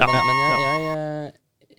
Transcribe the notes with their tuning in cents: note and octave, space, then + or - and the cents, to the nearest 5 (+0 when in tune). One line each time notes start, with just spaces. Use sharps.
A#5 -10 C#6 -30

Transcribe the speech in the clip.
Ja, men, men jeg, ja. jeg